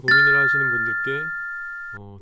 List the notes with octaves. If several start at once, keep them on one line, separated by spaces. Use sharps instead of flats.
F6 A6